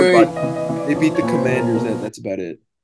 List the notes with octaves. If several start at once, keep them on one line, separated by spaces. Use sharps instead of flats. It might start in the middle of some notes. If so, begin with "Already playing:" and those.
E3 F5
D#5
E3
D#5
E3
D5
F3 C#5
C#5
A#2
B4
C5
F3
A#4
B2 A#4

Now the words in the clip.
Wait, but they beat the Commanders. That that's about it.